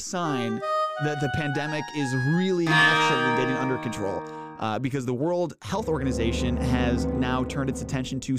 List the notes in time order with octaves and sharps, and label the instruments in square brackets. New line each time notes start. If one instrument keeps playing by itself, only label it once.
[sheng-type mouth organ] G4
D#5
F#5
G#5
A#5
G#5
[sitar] D#3 A#3
[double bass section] D2 G2 D#3 E3 B3 C4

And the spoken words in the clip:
sign that the pandemic is really actually getting under control uh, because the World Health Organization has now turned its attention to